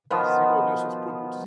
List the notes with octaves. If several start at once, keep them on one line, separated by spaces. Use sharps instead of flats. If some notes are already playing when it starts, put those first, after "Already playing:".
B2 D#3 F3 B3